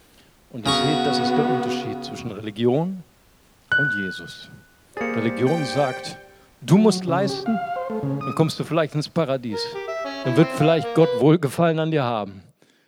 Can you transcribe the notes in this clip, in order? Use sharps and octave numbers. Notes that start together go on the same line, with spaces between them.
C#3 B3 F#4 A#5 C#6
F#6
A#3 G4 G#4 C5 D5 A6 C#7
G5
F#3
C#3
G4
F5
C5
A3
C#3
D#6
A#4
G4
E5
C#4
E4
C4
F5
A#3
B4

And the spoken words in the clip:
Und ihr seht, das ist der Unterschied zwischen Religion und Jesus. Religion sagt, du musst leisten, dann kommst du vielleicht ins Paradies. Dann wird vielleicht Gott Wohlgefallen an dir haben.